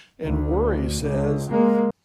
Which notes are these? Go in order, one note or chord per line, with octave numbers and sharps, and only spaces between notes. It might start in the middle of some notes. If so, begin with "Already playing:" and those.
D2
C#2
G#3 A#3